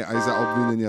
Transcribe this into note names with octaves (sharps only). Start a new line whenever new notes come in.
D#4 G4 C5